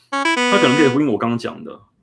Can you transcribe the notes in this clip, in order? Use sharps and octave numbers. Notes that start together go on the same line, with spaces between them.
C#4
E4
B3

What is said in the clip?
他可能可以呼应我刚刚讲的，